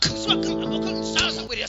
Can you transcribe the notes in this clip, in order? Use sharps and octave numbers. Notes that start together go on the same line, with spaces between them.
A2
E3 A3 E4 G4
A2
E3 A3 E4 G4
A2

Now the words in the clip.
nsala zabwerera